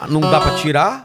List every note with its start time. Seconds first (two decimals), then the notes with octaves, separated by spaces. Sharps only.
0.22 F#3
0.41 E4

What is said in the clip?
Não dá pra tirar?